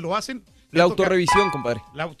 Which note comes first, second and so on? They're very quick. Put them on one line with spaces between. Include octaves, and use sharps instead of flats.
B5 G#5 D6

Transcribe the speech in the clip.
lo hacen. La autorrevisión, compadre. la